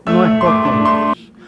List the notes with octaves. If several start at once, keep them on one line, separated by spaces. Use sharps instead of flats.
A3 E6
A3
C6
A3 D6
D4
A3 C6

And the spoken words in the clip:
no es poco, hermanos.